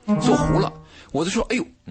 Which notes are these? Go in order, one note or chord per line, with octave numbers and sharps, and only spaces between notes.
G#3
D#3
B3
D4
D#3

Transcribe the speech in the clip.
做糊了，我就说，哎呦，